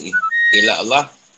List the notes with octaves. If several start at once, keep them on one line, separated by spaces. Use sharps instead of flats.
F#6
E6
A#6